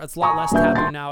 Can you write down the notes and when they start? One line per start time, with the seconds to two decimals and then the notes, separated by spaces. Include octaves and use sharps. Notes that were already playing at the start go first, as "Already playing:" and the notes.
0.22 G#5 A#5 C#6 D#6
0.51 D#1 D4 B4 E5 G6
0.75 C6 A6